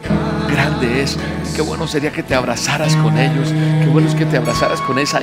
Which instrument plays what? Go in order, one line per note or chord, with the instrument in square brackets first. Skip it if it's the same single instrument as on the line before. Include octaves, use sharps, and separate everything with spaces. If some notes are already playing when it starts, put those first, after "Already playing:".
[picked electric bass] D#2 D3 E3 G#3
[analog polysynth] D#3
C#6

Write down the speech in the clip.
grande es. Y qué bueno sería que te abrazaras con ellos. Qué bueno es que te abrazaras con esa